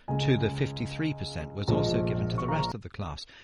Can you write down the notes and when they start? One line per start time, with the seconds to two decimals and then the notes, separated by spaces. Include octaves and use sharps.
0.08 C#2 C#3 G#3 D#5 G#5
1.68 A#1 A#2 F3 G#3
2.38 C#6
2.48 F5 A#5